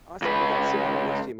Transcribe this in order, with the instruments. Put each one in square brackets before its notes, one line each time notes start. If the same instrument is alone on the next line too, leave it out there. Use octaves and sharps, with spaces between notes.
[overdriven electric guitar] C#2 B4